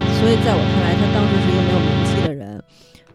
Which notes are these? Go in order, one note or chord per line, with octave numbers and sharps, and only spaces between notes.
F2 A2 C#3 G3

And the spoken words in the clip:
所以在我看来，他当时是一个没有名气的人，